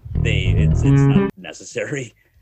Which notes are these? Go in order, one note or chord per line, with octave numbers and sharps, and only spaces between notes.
D#1
G#1
D#2
D#1
C#3
G3